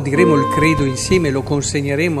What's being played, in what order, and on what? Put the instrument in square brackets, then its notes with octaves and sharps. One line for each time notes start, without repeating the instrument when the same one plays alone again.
[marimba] A#3 D4 A#4 [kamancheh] C5